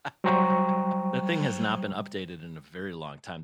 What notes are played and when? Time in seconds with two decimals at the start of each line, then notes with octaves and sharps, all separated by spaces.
0.24 F#3 G3 C5 G5 A#5 C#6